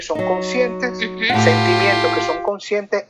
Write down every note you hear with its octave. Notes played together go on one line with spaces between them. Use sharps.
F#3 D#4
A2 F4 G4 F#5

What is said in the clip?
son conscientes, sentimientos que son conscientes